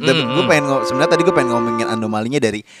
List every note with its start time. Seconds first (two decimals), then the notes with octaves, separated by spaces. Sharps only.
0.21 D4 C5
0.77 F4